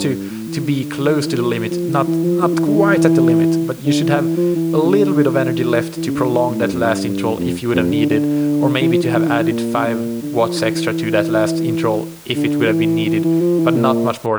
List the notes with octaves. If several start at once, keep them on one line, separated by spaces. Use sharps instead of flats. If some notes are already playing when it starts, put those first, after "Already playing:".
Already playing: G2
A2
E3
D3
D3
E3
D3
E3
F3
F3
E3
E3
F3
F3
E3
D3
E3
D3
E3
E3
F3
E3
C#3
D3
E3
E3
C#3
D3
E3
A2
G2
F2
G2
F2
F2
D3
D3
E3
F3
E3
E3
D3
E3
A#2
C#3
A#2
D3
F3
E3
E3
D3
F3
E3
E3
E3
F3
E3
A#2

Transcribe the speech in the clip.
to to be close to the limit, not not quite at the limit, but you should have a little bit of energy left to prolong that last interval if you would have needed, or maybe to have added 5 watts extra to that last interval if it would have been needed, but not much more